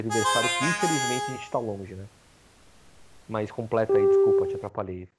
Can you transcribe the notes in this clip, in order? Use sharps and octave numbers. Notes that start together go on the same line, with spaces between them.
G#4
C5
F4
G#3
G#4
G4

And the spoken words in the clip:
aniversário, que infelizmente a gente tá longe, né? Mas completa aí, desculpa, te atrapalhei,